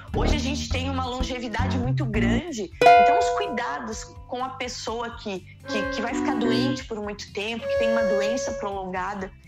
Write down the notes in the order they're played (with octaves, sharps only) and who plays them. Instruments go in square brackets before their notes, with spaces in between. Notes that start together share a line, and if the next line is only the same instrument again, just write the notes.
[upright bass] D1
D#2
F2
E4
F#2
C3
A#1
[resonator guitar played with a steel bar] B4 F5
[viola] C#4 C5
[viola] B3 F#4 [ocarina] D4
[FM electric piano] B2 [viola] C5
[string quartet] C#5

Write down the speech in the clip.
Hoje a gente tem uma longevidade muito grande, então os cuidados com a pessoa que, que, que vai ficar doente por muito tempo, que tem uma doença prolongada.